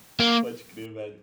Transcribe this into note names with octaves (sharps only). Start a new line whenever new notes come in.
A#3